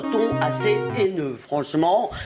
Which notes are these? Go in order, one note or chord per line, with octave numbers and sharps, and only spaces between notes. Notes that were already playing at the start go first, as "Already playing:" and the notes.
C#4 D#4
C3
F#4 A#4
A2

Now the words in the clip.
ton assez haineux, franchement.